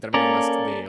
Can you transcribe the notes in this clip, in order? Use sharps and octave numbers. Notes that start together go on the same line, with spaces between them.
A#3 C#4 A4 D5 A#5